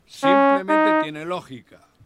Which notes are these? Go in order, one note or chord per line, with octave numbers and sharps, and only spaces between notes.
C#4
D#4